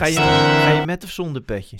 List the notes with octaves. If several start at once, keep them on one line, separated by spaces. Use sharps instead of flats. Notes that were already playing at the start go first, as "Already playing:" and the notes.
D3 E3 C4 A#4 E5 F#5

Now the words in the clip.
Ga je- eh, Ga je met of zonder petje?